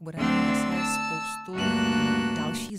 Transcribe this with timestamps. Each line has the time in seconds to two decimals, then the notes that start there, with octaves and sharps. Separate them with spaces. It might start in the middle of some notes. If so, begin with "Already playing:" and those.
0.17 D2 C4 D4 C6 E6
0.76 A5 E6
1.56 D2 G2 A#3 F#4 A5 F#6